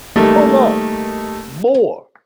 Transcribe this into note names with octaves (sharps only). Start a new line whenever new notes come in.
D#3 G3 A3 A#3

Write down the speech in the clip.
pull up more